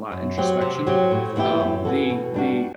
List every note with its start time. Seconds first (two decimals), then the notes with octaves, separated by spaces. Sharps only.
0.12 F#2
0.37 F#3 C4 G4
0.61 C3
0.87 F#3 C4 G4
1.11 A2
1.36 E3 B3 E4 G4
1.60 F#2
1.85 E3 B3 F#4 A4
2.10 B2
2.34 G3 D4 F#4